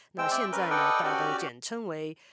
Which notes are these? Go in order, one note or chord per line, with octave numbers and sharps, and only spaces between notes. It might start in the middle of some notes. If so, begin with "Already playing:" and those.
G#3 C4 G5 E6
D5 E5 G5
C#4 A#4 B4
A4 B4 D5 D#5 F#5 G5
C#4 F#4 G4 D5